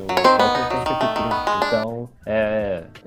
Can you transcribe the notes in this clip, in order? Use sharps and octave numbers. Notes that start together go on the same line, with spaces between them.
F#3
C#5
D#3 C4 C5
B3
D#4
F#3
D#3
A3
D#3
B3
G#3
D4